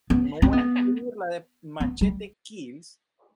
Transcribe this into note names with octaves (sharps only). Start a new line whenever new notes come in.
B3
C4
B3
B3
G3